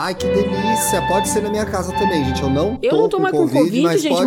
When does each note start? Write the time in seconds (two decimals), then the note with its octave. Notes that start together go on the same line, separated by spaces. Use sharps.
0.19 E2 C3 F#3 A3 B4
0.53 B2 G3 D4 A5
0.87 C2 C3 G3 B3
1.21 G1 G2 F#3 B3 D4
1.56 E2 C3 G3
1.91 B1 A2 F#3 C4 A5
2.24 E2 B2 G3 C4 G5